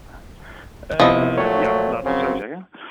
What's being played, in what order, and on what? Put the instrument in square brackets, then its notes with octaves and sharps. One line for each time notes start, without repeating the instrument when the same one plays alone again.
[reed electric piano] C3 B3 E4 [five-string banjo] F3 D#5
[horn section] A#2 F#3 A3 [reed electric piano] C#5
[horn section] F#2 C#3 C4